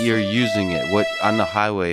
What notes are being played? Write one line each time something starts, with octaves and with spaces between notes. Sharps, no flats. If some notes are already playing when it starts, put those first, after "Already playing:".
Already playing: D5
E5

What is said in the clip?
you're using it. What on the highway,